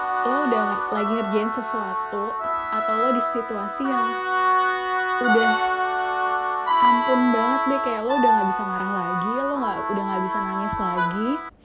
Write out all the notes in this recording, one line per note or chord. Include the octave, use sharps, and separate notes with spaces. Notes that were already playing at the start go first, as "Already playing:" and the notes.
Already playing: B3 D4 F#4
A3 F#4 E5
B3 E4 E5
B3 F#4
A3 D4 F#4 F#5
A3 E4 B5
B3 F#4 A5
A3 E4
B3 E4 B4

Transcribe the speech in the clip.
lo udah nger lagi ngerjain sesuatu atau lo di situasi yang udah ampun banget deh kayak lo udah nggak bisa marah lagi lo nggak udah nggak bisa nangis lagi.